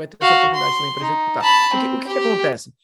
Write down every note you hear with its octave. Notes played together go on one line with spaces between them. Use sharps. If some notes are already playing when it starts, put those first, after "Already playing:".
F#4 F5
C6
D#4
A5 B5
C4
G4 G5